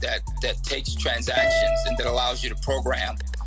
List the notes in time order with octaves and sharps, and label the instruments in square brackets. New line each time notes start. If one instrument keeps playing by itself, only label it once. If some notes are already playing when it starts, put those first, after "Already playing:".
[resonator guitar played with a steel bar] E5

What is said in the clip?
That that takes transactions and that allows you to program